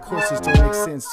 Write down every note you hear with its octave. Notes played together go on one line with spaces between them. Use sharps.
G#3
A5
F2
G#5
G#3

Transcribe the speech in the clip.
course, this don't make sense